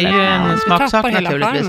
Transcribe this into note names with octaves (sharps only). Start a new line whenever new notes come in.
G4
G4
E5
A4